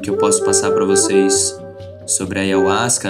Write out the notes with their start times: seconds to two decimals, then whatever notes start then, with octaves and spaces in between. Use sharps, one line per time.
0.10 G4
0.16 A4
0.39 G4
0.63 A4
0.87 G4
1.02 E4
1.10 G4
2.52 G4